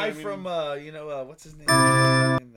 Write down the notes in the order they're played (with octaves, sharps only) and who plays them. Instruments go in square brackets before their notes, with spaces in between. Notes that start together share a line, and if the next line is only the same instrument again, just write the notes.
[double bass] C3 [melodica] E4 D6 [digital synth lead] A6